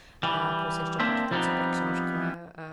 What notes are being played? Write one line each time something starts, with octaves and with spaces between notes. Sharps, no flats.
E3 G3
A#3 C4 D4 C5 E5
F3 G3 A3 B3 C4 D#4